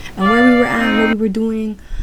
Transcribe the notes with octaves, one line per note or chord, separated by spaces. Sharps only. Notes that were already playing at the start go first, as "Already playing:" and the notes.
D5 F5
C4 D#4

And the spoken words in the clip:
and where we were at and what we were doing.